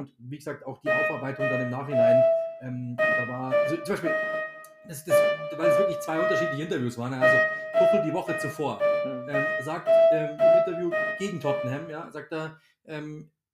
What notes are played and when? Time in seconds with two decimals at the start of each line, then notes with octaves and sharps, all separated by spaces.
0.87 D#5
1.40 D#5
1.92 E5
2.99 D#5
3.51 D5
4.05 D#5
5.11 D5
5.63 D5
6.16 D#5
7.22 D#5
7.74 E5
8.27 D#5
8.81 D5
9.34 D#5
9.87 E5
10.40 E5
10.92 D#5
11.45 D5